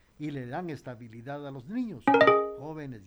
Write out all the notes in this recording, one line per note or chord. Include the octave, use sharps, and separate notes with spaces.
C#4
A#4
D#5
G#4